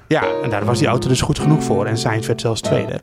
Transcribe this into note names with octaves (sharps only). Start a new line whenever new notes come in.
D#4 F4 A#4 C#5
G#2 F3
C3 A3 F#4
G2 A4 D#5 E5